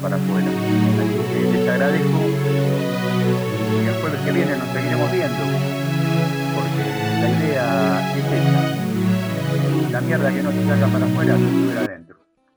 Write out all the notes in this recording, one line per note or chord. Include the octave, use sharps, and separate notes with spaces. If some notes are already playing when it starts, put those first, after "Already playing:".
Already playing: C#3 F#3
D#4 F#4
A2 F#3
E4 G#4
B2 F#3 F#4 A4
A4 C#5
C#3 F#3 F#4 A4
E4 G#4
C#3 F#3 A4 C#5
B4 D#5
B2 F#3
A4 C#5
A2 F#3 A4 C#5
C#5 E5
C#3 F#3 D#5 F#5
E5 G#5
B2 F#3 E5 G#5
C#3
F#3
C#5 E5
C#3 E3 E5 G#5
C#3 E3 E5 G#5
F#5 A5
A2 E3
E5 G#5
C#3 F#3
C#3 E3 D#5 F#5
A2 F#3
C#5 E5
C#3 E3 B4 D#5
D#4 F#4
B2 F#3
D#4
A2 F#3 D#4
B2 F#3 D#4
C#4 E4
B2 D#4 F#4